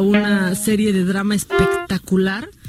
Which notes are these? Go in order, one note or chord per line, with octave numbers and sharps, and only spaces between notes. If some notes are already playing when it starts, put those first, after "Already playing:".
G#3
F4 G4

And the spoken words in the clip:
una serie de drama espectacular